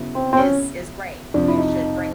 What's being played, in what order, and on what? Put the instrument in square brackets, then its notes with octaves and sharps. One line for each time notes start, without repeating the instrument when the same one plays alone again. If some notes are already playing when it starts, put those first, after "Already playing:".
Already playing: [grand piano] C#3 F#3 B3 E4
[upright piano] C4
C4
C#4
[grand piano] F2 C3 F3 [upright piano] D4
[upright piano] E4
D#4